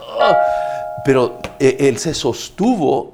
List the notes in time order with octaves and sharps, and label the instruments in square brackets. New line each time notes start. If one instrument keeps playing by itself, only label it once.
[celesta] D#5 F5 G#5 F6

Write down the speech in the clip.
Oh, pero eh, él se sostuvo